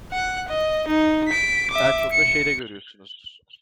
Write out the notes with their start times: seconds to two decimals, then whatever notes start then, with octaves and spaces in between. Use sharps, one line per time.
0.12 F#5 F#6
0.49 D#5
0.87 D#4
1.28 B6 D7
1.70 E5 D6
2.12 C#7